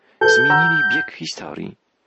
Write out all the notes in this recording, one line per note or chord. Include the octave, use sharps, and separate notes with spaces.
A4 B4 G6
F#5 A#5 E6